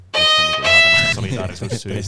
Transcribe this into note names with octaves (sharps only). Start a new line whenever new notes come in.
D#5
E5